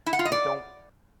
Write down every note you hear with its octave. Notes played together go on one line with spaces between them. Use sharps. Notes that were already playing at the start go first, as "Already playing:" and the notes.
E4
F#5
F4
D#5
D5